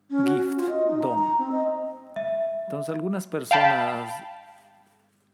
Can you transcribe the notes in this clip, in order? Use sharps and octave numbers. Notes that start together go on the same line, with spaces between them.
C#4
F#4
C#4
F4
D#5
D#4
A#5
A#5
C4
D#5
E5
F5 G5 A5 B5